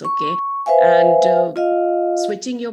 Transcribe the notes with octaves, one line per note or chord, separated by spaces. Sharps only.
C#6
B4 C5 E5 F5 G#5
F4 D#5 F5